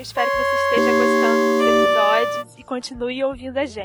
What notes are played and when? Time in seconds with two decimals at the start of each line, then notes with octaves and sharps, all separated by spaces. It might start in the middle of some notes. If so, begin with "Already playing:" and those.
0.17 C#5 C6
0.76 A#3 D#4 G4
1.60 D5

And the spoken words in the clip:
Espero que você esteja gostando dos episódios e continue ouvindo a gente.